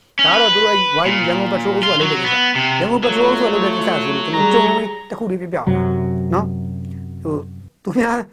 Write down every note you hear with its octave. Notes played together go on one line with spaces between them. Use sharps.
C#4
B4
A#2
F4
F#3
B3
C3
F#3 A3 F4 C#5
G3 G#4 A#5
F#2 C3 F#3